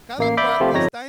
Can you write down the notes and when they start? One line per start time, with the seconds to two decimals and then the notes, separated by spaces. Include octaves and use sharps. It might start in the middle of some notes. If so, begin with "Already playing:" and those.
0.18 A1 A#3 C7
0.37 D5 E5 B5 D6 G6
0.60 C3 F3 A3 F4 G4
0.73 G1 F2 D#4 C#5 A#6